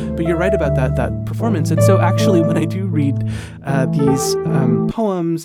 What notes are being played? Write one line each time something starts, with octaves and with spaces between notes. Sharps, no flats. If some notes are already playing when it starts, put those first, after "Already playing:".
Already playing: D2 C3 E3 A3 C5
D2 E5
D3 G3
A2
E3 G3
A2 D5
E3 A3
A2
A3
E2
E3
A3
A4
E2 G4
E3 A3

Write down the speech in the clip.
but you're right about that that performance. And so, actually, when I do read uh, these um, poems